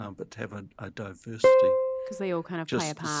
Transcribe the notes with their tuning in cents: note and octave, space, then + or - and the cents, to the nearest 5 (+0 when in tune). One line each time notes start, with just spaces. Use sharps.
C5 -5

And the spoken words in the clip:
um, but to have a, a diversity. Because they all kind of play a Just part.